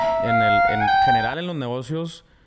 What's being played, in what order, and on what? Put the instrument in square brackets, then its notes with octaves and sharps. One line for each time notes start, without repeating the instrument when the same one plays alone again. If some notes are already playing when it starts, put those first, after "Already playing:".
Already playing: [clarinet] E5 [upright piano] A#5
[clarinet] F5
F#5
G#5
G5
G5